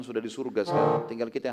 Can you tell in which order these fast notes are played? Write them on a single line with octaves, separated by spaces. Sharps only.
F3 D3 D#3 A#2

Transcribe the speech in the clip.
sudah di surga sekarang. Tinggal kita